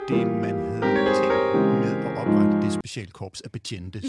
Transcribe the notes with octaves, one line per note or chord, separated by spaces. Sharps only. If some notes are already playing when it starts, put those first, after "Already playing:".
Already playing: G4 G#4
E3 G3 A#3 F4
G#2 G3 C4 G4 A#4
C#5
G#4 C5
A#4 C#5
C#3 E3 G#3 C4 G4
G#2 F3 G#3